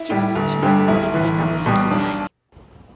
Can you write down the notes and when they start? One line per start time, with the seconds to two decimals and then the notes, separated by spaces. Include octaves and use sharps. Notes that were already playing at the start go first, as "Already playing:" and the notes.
Already playing: E4
0.10 A2 G3
0.35 G1
0.62 G2 D3 G3
0.88 B1 E4
1.14 A2 E3
1.40 B1
1.66 B2 G3
1.91 B1 D4